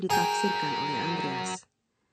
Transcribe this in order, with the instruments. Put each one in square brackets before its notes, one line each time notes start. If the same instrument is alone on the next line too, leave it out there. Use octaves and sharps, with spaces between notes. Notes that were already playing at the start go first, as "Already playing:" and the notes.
[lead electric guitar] F#3 A#4 [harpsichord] G#4 G5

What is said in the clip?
ditafsirkan oleh Andreas.